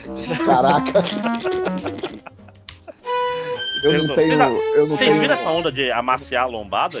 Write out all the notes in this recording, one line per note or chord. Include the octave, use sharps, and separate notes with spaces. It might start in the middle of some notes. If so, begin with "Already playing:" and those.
C2
B3
E4
F#3
C4
F3
G#3
A#3
F#4
F#3
G2
B4
G6
A#5
A4
G#3
F4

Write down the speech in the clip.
Caraca. Eu não perguntou, "Vocês a- tenho. Eu não Vocês tenho. viram essa onda de amaciar a lombada?